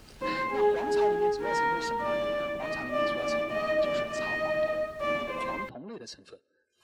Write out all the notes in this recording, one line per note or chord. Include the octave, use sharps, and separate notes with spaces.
C5
G#4
G#4
A#4
D5
D#5
D5
D5
D#5
D5
D#5
D5
C5